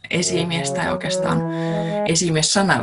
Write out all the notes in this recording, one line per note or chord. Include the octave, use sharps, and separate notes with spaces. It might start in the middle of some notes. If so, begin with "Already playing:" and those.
F#2
C#3
C#3
F#3
F#3
F#3
E3
E4
E3
G#3
G#3